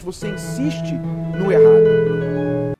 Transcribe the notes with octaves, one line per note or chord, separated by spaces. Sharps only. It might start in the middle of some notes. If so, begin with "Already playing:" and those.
E3 B4
E3
E3
E4
E3
E4
B4
G#3 A4
G#3 B4
B2 B4
D4 B4
G#3 C#5
G#5
B2